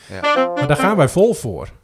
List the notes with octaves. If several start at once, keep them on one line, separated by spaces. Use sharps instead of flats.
D4
F3 C4
D4
D3
C4
C3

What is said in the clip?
Ja. Maar daar gaan wij vol voor.